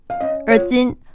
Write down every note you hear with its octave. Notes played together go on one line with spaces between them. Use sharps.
F5
C#4 D#5
F4 C#5